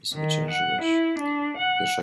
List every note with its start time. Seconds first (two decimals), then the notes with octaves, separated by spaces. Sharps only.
0.13 D#3
0.50 F#5
0.82 E4
1.19 D4
1.57 F#5